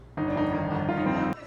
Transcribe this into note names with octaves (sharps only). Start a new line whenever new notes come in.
G1 D#4
D4
F2 D#4
D#3
G1
G1 F4
D#4
F2 C4
D#4